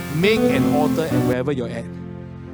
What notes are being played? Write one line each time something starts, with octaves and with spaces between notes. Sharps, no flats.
A3
B3
B2 A3 C4
B2 D4